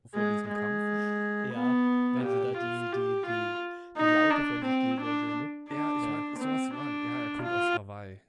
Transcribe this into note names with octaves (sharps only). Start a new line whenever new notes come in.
G#3
G#3
B3
G4
F4
G4
F4
D#4
D4
C4
D4
D4
C4
D4
F4